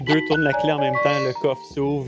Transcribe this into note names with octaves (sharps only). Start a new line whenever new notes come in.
D#4 F#4 B6 F#7
F#6
C#5 D5 G#5 A#5
C#5 D5 G#5
D5 C#6 B6
A#5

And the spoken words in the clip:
deux tournent la clé en même temps, le coffre s'ouvre,